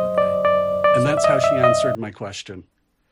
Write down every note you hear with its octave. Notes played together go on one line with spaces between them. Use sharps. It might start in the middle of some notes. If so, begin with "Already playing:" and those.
Already playing: F#3 C5 D#5
D5
D5
D5
E5
D#5
E5
D#5